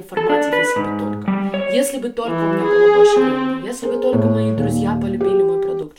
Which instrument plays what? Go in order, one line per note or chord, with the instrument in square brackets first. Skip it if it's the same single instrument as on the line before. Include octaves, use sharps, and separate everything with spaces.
[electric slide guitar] A4
D4
B4
G#2
G3
C#5
[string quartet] E3
G#4
C4
[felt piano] G#4 A#4 C5
A2
D#2 A#2
G4